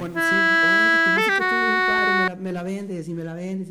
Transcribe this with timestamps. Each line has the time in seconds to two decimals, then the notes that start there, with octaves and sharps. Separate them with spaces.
0.16 E4
1.18 A4
1.29 G4
1.40 F#4